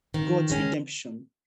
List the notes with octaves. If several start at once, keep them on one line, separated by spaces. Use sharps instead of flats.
D#3
G#3 C#4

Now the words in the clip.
God's redemption